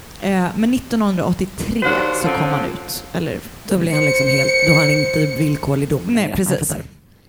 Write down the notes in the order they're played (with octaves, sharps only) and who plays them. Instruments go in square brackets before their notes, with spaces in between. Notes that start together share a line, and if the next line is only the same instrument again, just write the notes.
[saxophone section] D#2 F#3 D4 C5 F#5
D3 F3 C4 C#4
[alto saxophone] C5 [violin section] C#7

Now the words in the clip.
Eh, men 1983 så kom han ut. Eller, Då blir han liksom helt, då har han inte villkorlig dom Nej, precis.